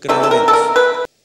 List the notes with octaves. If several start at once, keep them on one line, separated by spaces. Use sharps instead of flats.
C3 E3 G3 B3 A4
A4
A#4
A4
A#4
B4